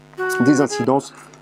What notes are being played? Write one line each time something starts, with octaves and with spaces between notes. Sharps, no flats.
F#4
G#4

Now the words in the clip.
des incidences